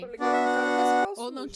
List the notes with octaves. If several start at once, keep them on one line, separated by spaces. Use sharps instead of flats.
B3 D4 F#4 D5
E5
F#5